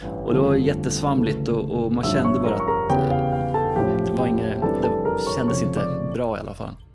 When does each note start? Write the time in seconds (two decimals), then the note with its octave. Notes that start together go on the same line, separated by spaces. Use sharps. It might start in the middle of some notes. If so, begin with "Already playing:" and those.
Already playing: A1 G2 E3
0.31 G1 F2 D3 F3 A3
1.17 D2 C#3 E3 A3
2.03 A1 G2 F3 E5 E6
2.25 C#5 C#6
2.46 A#4 A#5
2.60 C#6
2.68 A#4 A#5
2.89 E2 C#3 E3 G4 G5
3.11 F5
3.32 F5
3.54 A4 A5
3.76 A1 A2 F3 G4 G5
4.19 G4 G5
4.62 F2 E3 G3 D4 A4 A5
4.84 A4 A5
5.05 A#4 A#5
5.27 C#5 C#6
5.48 F1 F2 C#3 F3 C#5 C#6
5.77 D5 D6